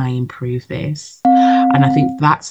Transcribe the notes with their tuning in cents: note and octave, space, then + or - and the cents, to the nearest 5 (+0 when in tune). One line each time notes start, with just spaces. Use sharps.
C4 +0 F5 +35